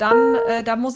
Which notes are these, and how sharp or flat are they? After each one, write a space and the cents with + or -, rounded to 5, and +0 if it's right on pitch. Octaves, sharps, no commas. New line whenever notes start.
A#4 -15